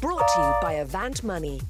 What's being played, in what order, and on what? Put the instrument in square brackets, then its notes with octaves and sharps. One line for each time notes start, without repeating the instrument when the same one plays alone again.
[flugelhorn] D5 [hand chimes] F5 A#5 D#6